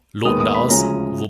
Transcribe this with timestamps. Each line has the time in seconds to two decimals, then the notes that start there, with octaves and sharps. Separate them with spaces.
0.25 D#2 D#3 G#3 B3 D#6
0.40 D#6
0.55 B5
0.69 D2 C#3 F3 G#3 C#4 A#5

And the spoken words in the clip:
loten da aus, wo